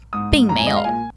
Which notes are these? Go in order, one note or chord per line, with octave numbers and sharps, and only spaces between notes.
G#2 D#6
G#2
F2 A#5
G#5
G#3 D#5
F5
A#2 G#5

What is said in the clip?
并没有